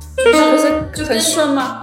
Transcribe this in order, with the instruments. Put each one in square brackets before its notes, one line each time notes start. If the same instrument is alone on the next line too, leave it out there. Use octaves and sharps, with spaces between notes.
[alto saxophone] C5
A#4
D#4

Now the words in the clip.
就是那不是就很顺吗？